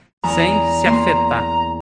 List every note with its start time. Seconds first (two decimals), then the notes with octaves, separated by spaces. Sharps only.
0.24 E2 A#5
0.86 A#3 C6